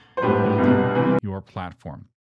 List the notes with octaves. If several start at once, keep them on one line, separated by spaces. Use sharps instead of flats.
C5
A2 G3 B3 D4 G4 B4
C2 B2 B3 D4
C3 E3 G3 C4